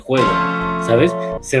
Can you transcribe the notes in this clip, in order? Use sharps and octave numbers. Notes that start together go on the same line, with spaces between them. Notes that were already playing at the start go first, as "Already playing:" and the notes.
F3 A3 C#4